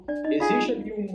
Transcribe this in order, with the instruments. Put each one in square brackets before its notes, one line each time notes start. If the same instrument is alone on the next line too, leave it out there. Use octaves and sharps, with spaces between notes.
[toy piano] D4 D5
D#4 D#5
[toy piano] F4 F5 [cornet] G#4